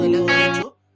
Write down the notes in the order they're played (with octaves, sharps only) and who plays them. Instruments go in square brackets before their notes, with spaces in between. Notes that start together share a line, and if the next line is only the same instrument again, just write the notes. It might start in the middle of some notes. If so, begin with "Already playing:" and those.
Already playing: [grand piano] A#2 F3 C#4 F4
[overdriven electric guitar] C#4